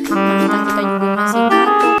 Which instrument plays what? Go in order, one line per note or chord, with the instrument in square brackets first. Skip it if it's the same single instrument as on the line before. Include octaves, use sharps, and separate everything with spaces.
[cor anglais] G#3
G3
G#3
G#3
G3
G3
G#3
A#3
G4
G#4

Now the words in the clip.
mata kita juga masih ngantuk